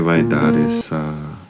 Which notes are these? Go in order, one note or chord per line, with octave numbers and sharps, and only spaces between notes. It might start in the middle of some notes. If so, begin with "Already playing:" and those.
A#2
A#3